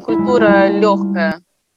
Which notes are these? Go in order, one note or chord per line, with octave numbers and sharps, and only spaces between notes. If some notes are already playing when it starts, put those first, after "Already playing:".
E4
G#3
F4
A3
G3